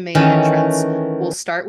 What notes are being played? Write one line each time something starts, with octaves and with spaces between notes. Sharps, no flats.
D#3 E3 A3 C#4